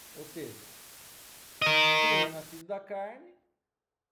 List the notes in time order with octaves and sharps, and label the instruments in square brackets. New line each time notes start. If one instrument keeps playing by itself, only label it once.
[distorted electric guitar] A#4 D#5